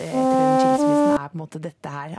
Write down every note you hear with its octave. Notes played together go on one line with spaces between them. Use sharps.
C4
D4